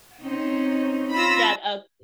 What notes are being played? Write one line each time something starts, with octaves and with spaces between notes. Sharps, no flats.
C4 C#4 D#4
F4 B5 E6 A#6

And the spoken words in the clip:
Yeah, uh,